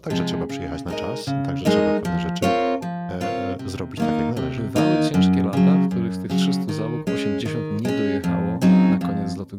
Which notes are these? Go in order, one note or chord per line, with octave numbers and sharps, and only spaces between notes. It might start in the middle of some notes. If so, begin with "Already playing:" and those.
C3 F3 G#3
C#3
G#3 D#4 A#4 D#5
C#3
G#3 D#4 A#4 D#5
F3
C4 F4 A#4 C#5
F3
C4 F4 A#4 C#5
C3
D#3 A#3 D#4
C3
D#3 A#3 D#4
F#2
C#3 F#3
F#2
C#3 F#3
D#3
G#3 C#4
D#3
G#3 C#4
F2
C#3 F#3 C4 D#4
F2